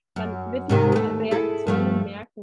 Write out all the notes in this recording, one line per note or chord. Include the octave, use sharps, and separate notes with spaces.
F#2
G#2 C3 D#3
D#2 A3
E4 G#4 A4
G2 F3 A3